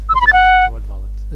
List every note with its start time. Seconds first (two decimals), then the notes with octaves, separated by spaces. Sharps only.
0.09 E6
0.15 C6
0.21 B5
0.27 A6
0.33 F#5